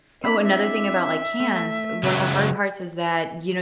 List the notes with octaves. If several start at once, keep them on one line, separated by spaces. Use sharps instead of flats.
C4 D4 E4 B5
E5
A3
C#2 F#3 G#3 F#4 B4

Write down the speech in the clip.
Oh, another thing about like cans, one of the hard parts is that, you know,